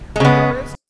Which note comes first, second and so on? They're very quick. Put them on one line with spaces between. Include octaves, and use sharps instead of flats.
G#3 C#3 B3